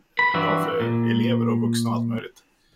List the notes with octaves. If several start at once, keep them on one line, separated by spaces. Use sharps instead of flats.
B5
G2 E3 C4 F#4
A#2